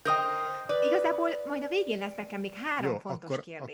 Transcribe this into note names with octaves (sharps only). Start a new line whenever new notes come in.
A#4 C5 D#5 G5 D#6 G6
B4 D5